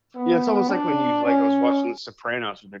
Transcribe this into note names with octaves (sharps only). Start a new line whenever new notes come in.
B3
D4
C#4